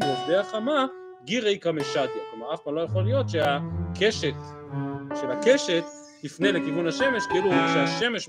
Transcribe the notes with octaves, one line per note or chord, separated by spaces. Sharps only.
F#4
A4
G#2
E3
F2
D3
C#3
D4
G3 C#4
B5 G6
G4 G#5 A5
D3 E3 C#4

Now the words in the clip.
רובדי החמה גירי קמשדיה, כלומר אף פעם לא יכול להיות שהקשת של הקשת תפנה לכיוון השמש, כאילו שהשמש